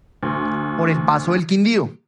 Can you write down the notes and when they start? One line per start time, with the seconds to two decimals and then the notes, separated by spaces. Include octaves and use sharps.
0.23 D2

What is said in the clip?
por el paso del Quindío.